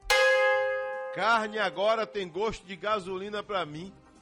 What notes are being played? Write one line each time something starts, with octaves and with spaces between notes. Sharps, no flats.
G#4 C5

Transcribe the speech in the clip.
Carne agora tem gosto de gasolina pra mim.